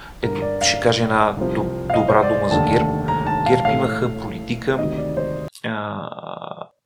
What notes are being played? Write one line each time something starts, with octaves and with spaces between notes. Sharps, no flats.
G1 G2 D3 A#4
D5
F5
C2 C3 F3
F5
D#5
C5
D5
F1 D#2 D3 A3 A5
A#5
A5
F5
A1 A2 A3 F5
D2 C3 D#3 D#5
D5
C5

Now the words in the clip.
ето, ще кажа една добра дума за ГЕРБ. ГЕРБ имаха политика а,